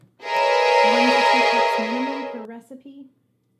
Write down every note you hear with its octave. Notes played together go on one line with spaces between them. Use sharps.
G#4 A#4 B4 C#5 D#5 E5